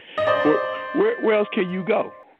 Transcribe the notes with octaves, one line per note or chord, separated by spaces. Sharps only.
D#5
C5 D5